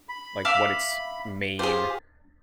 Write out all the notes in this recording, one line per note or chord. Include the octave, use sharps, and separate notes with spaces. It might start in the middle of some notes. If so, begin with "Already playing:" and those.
B5
E5 F5 D6
F4 G4 G#4 C5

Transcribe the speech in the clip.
like what its main